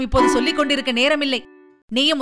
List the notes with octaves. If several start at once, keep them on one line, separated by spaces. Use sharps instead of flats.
D4 F#4 B5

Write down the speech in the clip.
இப்போது சொல்லிக் கொண்டிருக்க நேரமில்லை. நீயும்